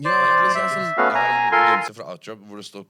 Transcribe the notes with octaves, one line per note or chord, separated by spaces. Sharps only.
C5 D5
E5
A3 B3 C#4 F#4 F5
G#5 A#5
F4 A4 A#4 G#5 C6